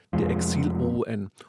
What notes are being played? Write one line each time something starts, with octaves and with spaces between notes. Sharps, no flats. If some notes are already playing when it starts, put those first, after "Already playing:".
F2 C3 F3 G#3